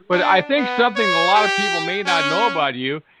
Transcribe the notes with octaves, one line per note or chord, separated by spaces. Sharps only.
D4
B3
C#5
G4
C#4